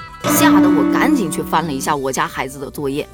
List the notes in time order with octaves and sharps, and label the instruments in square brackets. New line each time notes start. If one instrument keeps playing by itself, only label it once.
[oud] F#3 D4 E4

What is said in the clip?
吓得我赶紧去翻了一下我家孩子的作业。